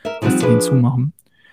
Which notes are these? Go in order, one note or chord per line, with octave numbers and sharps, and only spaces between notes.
A#4 E5
D#3 F3 G3 C4 F#5
F3 D4 G#4 B4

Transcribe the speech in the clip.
dass die den zumachen.